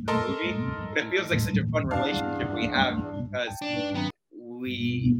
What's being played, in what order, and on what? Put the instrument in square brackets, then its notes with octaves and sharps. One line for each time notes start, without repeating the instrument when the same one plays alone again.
[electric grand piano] A4 A#4 D#5 A5 C6
[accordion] E2 [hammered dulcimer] D4 [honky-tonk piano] F5 A5
[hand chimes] G5 A5
[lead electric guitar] D4
[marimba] D#4 B4
[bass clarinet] G2 [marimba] D#3 F#3 C4 [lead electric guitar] B3 [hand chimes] G5 A#5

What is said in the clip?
of the movie, but it feels like such a fun relationship we have because we